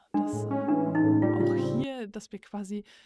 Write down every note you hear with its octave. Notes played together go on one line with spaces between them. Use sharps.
G#3 D4
A2
C#4
E3 D4
G#3
D#4
A2
G3 F4
C#3 F4
C4